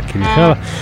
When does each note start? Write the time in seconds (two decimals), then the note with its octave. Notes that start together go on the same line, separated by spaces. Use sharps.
0.21 A3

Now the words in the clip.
que viajaba.